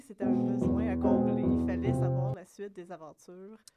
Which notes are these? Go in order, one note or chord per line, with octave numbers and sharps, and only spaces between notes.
B2 G#3 C4
E2
B2 G#3 C4
E2
C3 F3